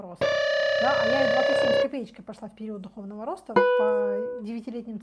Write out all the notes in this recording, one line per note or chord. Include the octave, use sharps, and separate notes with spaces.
C#5 D5
B4